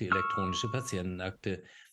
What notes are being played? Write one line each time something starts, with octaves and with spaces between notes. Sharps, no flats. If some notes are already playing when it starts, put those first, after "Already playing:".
C#6 E6 F6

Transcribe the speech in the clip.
Die elektronische Patientenakte,